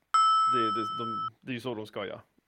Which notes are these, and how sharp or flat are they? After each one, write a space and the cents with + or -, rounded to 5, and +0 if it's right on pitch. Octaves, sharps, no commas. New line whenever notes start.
E6 -10